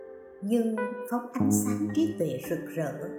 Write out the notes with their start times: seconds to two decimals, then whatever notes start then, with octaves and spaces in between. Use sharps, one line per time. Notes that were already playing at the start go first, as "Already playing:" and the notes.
0.78 B4
1.40 G#2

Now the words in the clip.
Nhưng phóng ánh sáng trí tuệ rực rỡ